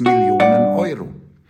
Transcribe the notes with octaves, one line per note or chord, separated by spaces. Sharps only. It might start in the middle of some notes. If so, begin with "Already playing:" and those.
F#4
G2 D5 F#5